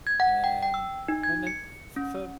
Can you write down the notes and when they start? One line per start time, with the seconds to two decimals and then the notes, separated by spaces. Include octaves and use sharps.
0.07 G#6
0.20 F#5
0.44 G5
0.62 G5
0.74 E6
1.08 D#4
1.23 G#6
1.47 C#7
1.96 C#4